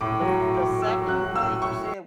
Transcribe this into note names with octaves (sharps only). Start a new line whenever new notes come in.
A2 D6
F#3
C#6
A2
D6
A2
F#3 E6
F#3
F#6
F#3
E6
A2
A2 C#6